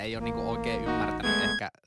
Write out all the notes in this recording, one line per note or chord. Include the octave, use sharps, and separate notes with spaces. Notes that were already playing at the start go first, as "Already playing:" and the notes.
A1 A2 A#3
D#4 F#4
G#3 A3 B3 G#6